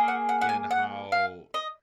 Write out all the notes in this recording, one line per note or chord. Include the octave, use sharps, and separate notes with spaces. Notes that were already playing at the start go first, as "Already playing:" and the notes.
Already playing: A#3 G#4
F#5
F#5
F#5
G#5
F#5
F5
D#5